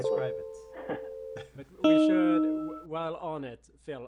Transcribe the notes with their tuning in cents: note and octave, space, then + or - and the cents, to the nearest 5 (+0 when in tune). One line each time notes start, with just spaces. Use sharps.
A4 +15 C5 +0
D#4 +0 E6 +0